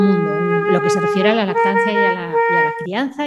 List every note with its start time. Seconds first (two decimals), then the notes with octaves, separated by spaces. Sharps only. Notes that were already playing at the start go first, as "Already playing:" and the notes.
Already playing: G#4
1.46 G#4
1.54 A#4
1.73 A#4
1.93 A#4
2.32 A#4